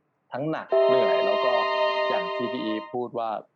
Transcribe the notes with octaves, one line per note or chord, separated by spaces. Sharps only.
G4 D#5 E5 A#5 C6